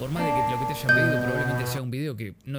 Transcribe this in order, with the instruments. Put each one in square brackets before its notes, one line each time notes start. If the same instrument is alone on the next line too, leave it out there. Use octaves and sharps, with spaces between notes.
[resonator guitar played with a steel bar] A#3 D4
[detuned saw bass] B2 [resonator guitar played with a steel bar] D#5 [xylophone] G6